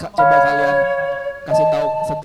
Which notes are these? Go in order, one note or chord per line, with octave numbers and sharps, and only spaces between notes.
C#5 F5 B5 F6
D#5 A5